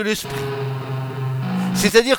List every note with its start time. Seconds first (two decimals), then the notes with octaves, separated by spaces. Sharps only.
0.24 C3 G#4
0.55 C3
0.84 C3
1.13 C3
1.42 F#3
1.72 F#3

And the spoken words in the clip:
l'esprit. C'est-à-dire